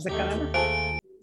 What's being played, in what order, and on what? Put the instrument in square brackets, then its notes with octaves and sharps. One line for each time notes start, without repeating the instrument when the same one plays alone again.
[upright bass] D#2 [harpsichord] A3 D#4 G4
[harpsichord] A3 F4 G#4 [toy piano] C5 G#5 A5 [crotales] D7